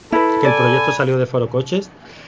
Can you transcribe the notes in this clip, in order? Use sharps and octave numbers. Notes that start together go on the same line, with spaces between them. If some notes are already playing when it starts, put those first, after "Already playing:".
E4 A4 B4 B5
D5 G#5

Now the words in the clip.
que el proyecto salió de Forocoches